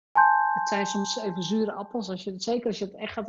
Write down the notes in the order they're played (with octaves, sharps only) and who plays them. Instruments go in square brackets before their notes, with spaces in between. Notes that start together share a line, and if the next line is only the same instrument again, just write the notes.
[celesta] G#5 A5 C6 G6